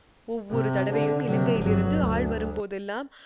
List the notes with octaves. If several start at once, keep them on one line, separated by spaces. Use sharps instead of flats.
C3
D3
C3 F#3
G1 F#3
D2